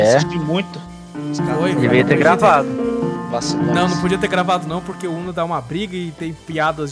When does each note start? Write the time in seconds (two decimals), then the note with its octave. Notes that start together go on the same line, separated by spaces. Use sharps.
0.21 F3
1.15 D3
1.39 F3
1.62 D3
1.85 G3
2.08 A#3
2.55 C4
2.78 A#3
3.02 F3
3.41 D3
3.49 F3
3.60 F3
3.73 F3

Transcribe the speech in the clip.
de assistir muito. Os caras Foi, não Devia ter gravado. Vacilões. Não, não podia ter gravado não, porque o Uno dá uma briga e tem piadas